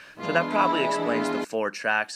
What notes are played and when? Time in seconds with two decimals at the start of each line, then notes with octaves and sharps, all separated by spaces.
0.19 E3 G#3 B3 D4 F4
0.51 E4
0.81 E4
1.13 F4